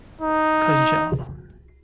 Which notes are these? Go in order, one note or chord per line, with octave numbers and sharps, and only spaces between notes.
D#4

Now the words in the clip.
看一下，